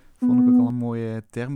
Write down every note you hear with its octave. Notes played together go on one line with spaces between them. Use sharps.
B3